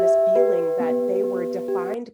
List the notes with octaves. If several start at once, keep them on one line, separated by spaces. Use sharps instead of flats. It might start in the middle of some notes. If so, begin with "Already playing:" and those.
Already playing: G4 E5
G4 B4
B3
B3
G4